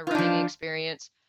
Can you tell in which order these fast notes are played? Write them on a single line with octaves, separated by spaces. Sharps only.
F4 D#4 D4 F3